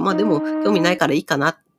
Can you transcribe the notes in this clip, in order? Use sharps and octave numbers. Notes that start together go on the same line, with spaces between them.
D#4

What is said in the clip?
まあでも興味ないからいいかな。